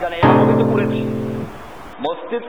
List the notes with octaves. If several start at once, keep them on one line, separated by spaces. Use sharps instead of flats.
A2 C3 D4 D#5 G#5 A#5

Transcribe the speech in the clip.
কারণ এমামতি তো করেছি। মসজিদ